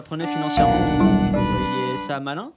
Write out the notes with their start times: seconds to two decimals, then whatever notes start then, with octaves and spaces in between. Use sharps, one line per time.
0.21 D4 F#5
0.57 D#1 B1 D#3 F5
1.00 F#3 G3 E4
1.34 D4 B4 D5